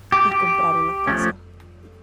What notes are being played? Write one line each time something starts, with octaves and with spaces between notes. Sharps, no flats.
G4
G4
F3 A3 C#4